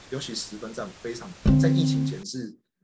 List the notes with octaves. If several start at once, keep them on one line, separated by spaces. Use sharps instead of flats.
D3 C4